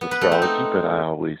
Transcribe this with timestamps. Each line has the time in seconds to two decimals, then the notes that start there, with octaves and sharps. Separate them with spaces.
0.01 B3
0.11 B4
0.21 A3
0.32 C4
0.42 D#4